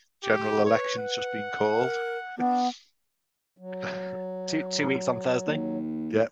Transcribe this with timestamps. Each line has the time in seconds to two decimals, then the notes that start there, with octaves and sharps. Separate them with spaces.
0.23 G4
0.66 B4 C#5
0.98 F#5
1.76 A#4
2.37 B3 D4
3.58 F#3
5.47 D#2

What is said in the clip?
general election's just been called. Two two weeks on Thursday. Yeah,